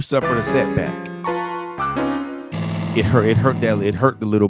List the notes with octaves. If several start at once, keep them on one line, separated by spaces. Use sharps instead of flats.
C#2 E3 B4 E5 D6 A6
G3 C#4 G#4
F3
F4 B4 A5 A#5 C#6
C#2 G5 D6 E6 F#6
C4 C#4 D#4 F4 B4
G#2 E3